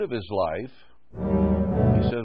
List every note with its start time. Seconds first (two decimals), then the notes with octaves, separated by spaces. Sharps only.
1.14 G#1 D#2 F#3 G3
1.68 G#1 D2 G2 B2 F#3 A3